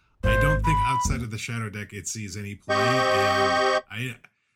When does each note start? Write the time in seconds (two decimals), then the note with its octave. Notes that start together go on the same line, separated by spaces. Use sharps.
0.24 G#1 G#2 C5
0.64 B5
1.05 D#2 A#3
2.70 C4 G4 D#5 C#6 G6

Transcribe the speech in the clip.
I don't think outside of the shadow deck it sees any play, and I